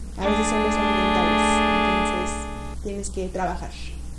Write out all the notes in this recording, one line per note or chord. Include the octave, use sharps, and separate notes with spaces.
A3 D4 G#4